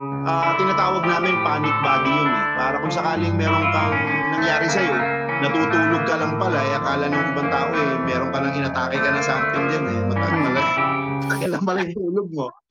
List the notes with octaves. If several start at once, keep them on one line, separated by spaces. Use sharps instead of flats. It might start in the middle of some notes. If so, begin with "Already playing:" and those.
Already playing: C#3
C#2
D3 E4
D2
F3 G4
G4
A2
D3 A4
G4
D2
E4
D3 D4
D2
F3
G2
E3 E4
F4
A2 A#3
C#4
D3 C#4
D2 A3
C#3 A#3
C#4
A#3
A3
C#2 A#3
E3 C#4
A#3
A2
A3
E3 A#3
A2
D3
F2
E3 C#4
F2 A#3
E3 A3
F2
C#3
F2
D3 A3
A#3
D2
A3
F3 A#3
G2
E3 C#4
C#4
D4
F2
E4
C#3 G4
C#2